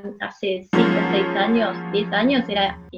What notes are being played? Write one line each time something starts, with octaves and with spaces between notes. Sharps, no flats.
F3 F#3 G#3 A#3 C#4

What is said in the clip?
hace 5, 6 años, 10 años era